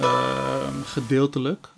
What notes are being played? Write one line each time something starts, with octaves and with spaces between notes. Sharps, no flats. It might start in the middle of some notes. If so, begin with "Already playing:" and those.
B4 D5 E5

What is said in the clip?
Ehm, gedeeltelijk.